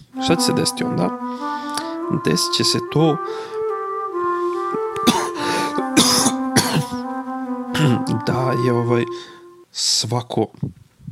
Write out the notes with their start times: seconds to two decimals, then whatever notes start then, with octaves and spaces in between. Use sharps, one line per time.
0.14 C4
0.36 B3
0.77 B3
0.98 B3
1.19 B3
1.39 D4
1.61 D4
1.81 E4
2.03 F4
2.86 G4
2.95 F4
3.04 G4
3.27 A4
3.49 A4
3.70 G4
4.11 F4
4.53 G4
4.74 A4
4.95 G4
5.15 F4
5.37 D4
5.78 C4
5.99 B3
6.20 C4
6.62 B3
6.76 B3
6.89 B3
7.04 C4
7.24 C4
7.45 B3
7.66 B3
7.88 C4
8.07 D4
8.29 F4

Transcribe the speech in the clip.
šta će se desiti onda? Desit će se to da je ovaj svako